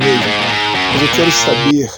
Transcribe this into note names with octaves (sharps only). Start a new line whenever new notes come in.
G#2
F#2
G#2
A#2
G#2
F#2
B2
A#2
B2
A#2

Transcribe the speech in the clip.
mesmo? Mas eu quero saber,